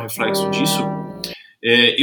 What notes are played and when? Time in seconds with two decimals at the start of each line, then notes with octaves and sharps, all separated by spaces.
0.17 G#1 F#2 D#3 G3
1.03 A#1 A#2